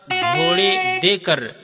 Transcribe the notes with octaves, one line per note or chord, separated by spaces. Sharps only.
F#4
F4
F#4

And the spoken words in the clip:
گھوڑے دے کر